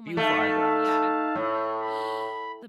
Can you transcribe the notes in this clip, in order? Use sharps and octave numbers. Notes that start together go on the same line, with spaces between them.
A3 D#4 F5 A5
A2
B5